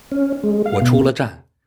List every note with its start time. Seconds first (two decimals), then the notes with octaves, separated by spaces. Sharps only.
0.12 C#4
0.43 G#3
0.66 F5
0.82 B2